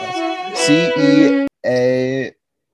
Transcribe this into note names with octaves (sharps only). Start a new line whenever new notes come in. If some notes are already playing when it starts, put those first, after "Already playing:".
Already playing: F#4
E4
E4 B4
C#4